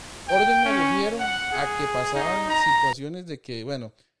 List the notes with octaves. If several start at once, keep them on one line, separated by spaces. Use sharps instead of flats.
G5
C#4
F#5
G#4
D#4
A#5